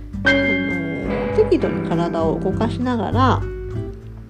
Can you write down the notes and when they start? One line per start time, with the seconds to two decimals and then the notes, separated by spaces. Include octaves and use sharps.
0.25 C#4 G6 C7
1.06 C3 G#3 B4
1.60 G#2 E3 G3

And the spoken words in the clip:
あの適度に体を動かしながら